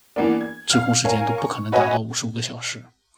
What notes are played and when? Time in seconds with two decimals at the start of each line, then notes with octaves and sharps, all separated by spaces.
0.16 E3 A#3 B3 D4
0.41 G#6
0.70 F5 F6
1.04 A#4 C#5 F5 G#5
1.38 C#6
1.72 F#4 B4 C#5 D#5 E5 G#5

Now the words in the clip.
滞空时间都不可能达到五十五个小时。